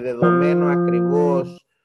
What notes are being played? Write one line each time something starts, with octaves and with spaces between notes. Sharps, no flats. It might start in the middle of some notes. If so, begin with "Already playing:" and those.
F3